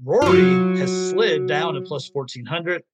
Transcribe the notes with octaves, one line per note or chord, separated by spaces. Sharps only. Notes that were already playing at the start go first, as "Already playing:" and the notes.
F#3 F4